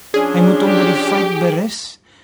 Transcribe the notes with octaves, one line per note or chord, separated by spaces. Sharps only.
F3 C#4 D4 G#4
G4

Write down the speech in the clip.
hy moet hom by die feit berus